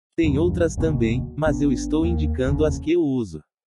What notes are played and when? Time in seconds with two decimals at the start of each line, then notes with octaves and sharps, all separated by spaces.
0.23 A#1 E2 G2
0.77 F#1 D2 B2 A#3
1.46 G#1 B3 D4
2.02 D#2 A#3
2.45 F1 D#2 C#3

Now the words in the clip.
Tem outras também, mas eu estou indicando as que eu uso.